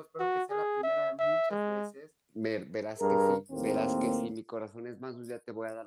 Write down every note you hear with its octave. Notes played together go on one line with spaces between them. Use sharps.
F#4
G#4
E5
E5
G#3
G2 G#4 A#4
D#2 A2 A#3 C4